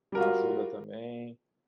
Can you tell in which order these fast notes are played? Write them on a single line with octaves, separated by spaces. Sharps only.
G3 A#4 F#4 F4